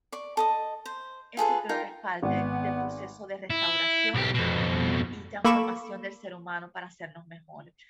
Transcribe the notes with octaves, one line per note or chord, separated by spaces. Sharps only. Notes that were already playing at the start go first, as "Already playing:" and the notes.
D5 C#6
A4 D#5 D#6
C5
F4 G#4 A4 B4
D#4 F4 A#4 G5
G#1 B3 F#5
E4
B1 G4
F2 B2
A#3 A4 B5 C#6 D6 E7